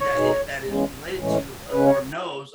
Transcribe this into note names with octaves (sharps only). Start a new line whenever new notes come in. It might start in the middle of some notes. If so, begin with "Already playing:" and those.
Already playing: C#5
B2 G#3 D#4
E2 C#3 G#3
A2 E3 G#3 C#4
C#3 G#3 C#4 B4
C#5